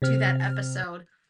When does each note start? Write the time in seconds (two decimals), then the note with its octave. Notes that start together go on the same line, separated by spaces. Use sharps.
0.02 C3 C4 F6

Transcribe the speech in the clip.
to that episode,